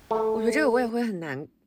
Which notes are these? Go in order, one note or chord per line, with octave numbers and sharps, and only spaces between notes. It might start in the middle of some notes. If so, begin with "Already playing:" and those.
A3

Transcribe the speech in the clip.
我觉得这个我也会很难